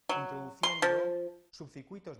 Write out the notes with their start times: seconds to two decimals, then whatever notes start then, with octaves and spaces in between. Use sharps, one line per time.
0.09 F#3
0.63 C6
0.82 F3